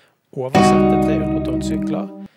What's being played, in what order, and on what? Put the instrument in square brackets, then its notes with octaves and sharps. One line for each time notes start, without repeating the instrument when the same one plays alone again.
[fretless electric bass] C#2 D#3 B3 [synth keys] G3 [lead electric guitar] D#4 [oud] F#4